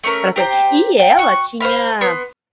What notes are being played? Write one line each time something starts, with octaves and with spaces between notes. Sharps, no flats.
A3 C#4 A#4
G4 C5 G5 A#5
G5
F#4 C#6
C5 D#5 F5 B5
B3 C6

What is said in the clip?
pra. E ela tinha